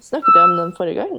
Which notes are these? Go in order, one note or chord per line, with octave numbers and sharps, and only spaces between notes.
E6